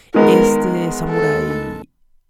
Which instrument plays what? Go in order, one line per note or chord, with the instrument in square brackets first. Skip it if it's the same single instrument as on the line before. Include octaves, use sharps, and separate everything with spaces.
[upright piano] D#3 G#3 B3 [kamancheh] A#4
[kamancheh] A4